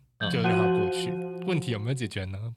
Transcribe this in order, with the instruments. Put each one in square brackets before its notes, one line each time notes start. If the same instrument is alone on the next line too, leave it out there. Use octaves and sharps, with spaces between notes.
[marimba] F3 [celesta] G6 F#7
[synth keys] F3 [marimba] F#4 [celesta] F#5 C6 D#7